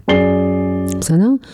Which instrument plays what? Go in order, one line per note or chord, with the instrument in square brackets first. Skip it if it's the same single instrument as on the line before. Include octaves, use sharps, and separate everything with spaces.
[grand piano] F#2 G#4 D5 C7 G7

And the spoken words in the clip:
בסדר?